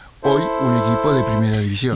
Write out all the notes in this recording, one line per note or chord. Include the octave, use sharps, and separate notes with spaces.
E4 A4 C5